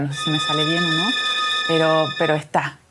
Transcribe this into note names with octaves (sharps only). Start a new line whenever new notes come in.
D#6 A6